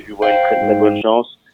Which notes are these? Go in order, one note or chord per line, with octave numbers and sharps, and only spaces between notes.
C5 F5 G5
G#2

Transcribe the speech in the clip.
je lui vois une très très bonne chance.